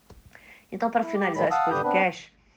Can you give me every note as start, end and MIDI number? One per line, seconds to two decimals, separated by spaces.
1.02 1.14 64
1.15 1.33 67
1.36 1.45 46
1.36 1.45 51
1.36 1.45 54
1.36 1.45 56
1.36 1.45 83
1.51 1.70 77
1.51 1.70 78
1.51 1.70 81
1.51 1.70 87
1.51 1.70 88
1.70 1.82 43
1.70 1.82 50
1.70 1.82 67
1.70 1.82 71
1.70 1.82 87
1.70 1.82 91
1.83 2.02 59
1.83 2.02 60
1.83 2.02 62
1.83 2.02 71